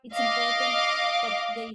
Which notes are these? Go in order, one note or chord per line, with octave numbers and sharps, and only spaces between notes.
D#5 F5 D6